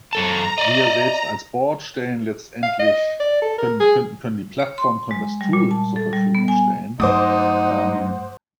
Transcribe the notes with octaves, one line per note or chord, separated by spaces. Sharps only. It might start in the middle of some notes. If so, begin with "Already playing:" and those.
F#2 A4 A5 A#5
D5 D#5
F5
D#5
D5
A4
A#4
G#4
C#5
C6
G#3
G3
A#2
A5
A4
G3
B3
G#5
G2 F#3 A3 D#4 C5 F#5 D6 D#6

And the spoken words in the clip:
Wir selbst als Board stellen letztendlich, können, können, können die Plattform, können das Tool zur Verfügung stellen, ähm,